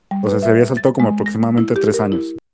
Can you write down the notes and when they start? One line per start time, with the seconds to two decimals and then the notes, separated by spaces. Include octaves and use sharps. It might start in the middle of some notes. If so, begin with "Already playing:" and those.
0.11 G3
0.27 B4
0.43 E5
0.77 A6
1.00 G#3
1.26 A#6
1.58 E4
1.76 G4
1.94 A#4
2.12 E4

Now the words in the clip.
O sea, se había saltado como aproximadamente tres años.